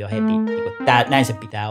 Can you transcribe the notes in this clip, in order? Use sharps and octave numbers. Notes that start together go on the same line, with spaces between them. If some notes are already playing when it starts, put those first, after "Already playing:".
A3
A#4
C4
D#4